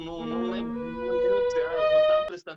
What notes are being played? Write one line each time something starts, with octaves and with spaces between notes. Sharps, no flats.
A#3
B4
D#5